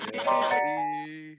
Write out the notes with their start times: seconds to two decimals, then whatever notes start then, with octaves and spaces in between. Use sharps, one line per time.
0.25 C#5 D#5 G5 A#5 C6 D6
0.51 D5 F#5 A#5 A6 C#7
0.77 G#5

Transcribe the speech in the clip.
Bisa, Yoi.